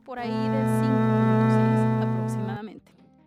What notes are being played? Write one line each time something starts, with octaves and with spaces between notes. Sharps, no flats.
B2 A3